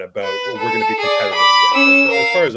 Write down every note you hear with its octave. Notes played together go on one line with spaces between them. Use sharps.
B4
A4
G#4 D5
B5 D6
C#4 E6
A#4 F5